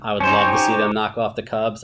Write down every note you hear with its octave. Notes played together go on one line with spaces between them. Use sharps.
C#4 D#4 G4 C5 C#5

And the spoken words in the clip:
I would love to see them knock off the Cubs.